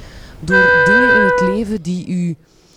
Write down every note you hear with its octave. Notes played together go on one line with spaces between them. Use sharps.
B4 G6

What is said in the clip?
Door dingen in het leven die u